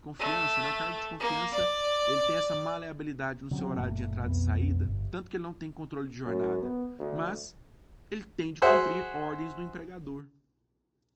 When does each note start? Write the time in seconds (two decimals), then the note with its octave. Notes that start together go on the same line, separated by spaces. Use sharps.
0.19 A3
1.20 A#3
1.54 D5
3.51 C#3 F#3 C4
3.76 F#1 A#2 A3 A#3
4.24 B1 F2 B3
4.85 G1
6.26 F#2
6.62 B3
7.00 D2
8.62 F#4 G#4 C5 E5 F#5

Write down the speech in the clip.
confiança, né? O cargo de confiança, ele tem essa maleabilidade no seu horário de entrada e saída, tanto que ele não tem controle de jornada, mas ele tem de cumprir ordens do empregador.